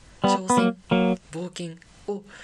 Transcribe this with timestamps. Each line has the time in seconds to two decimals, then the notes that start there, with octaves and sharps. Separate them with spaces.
0.24 G3 B3
0.50 B3
0.57 F#3 A#3
0.91 F#3 A#3